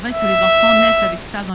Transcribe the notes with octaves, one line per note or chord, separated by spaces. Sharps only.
E5